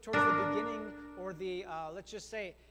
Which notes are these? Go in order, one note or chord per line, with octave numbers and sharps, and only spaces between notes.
D4 A#4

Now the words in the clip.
towards the beginning or the, uh, let's just say,